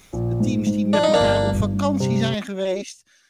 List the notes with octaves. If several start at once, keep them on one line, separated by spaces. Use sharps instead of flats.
A#1
G#2
G#2
F3 D4
D#4
A#3 D4
G1
G2
G2
C3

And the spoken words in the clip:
Uh, teams die met elkaar op vakantie zijn geweest.